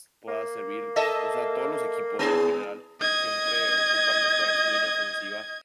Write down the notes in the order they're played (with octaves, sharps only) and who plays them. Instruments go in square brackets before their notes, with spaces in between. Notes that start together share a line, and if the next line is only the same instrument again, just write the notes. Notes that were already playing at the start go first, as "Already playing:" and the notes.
[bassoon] A#3
[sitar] A4 D#5 E5
[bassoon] E2 [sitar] B3 G#4
[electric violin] D#5 G#6